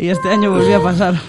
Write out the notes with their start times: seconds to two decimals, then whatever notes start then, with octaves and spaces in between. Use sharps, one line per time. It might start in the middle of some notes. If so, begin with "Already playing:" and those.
0.11 C5
0.56 A#4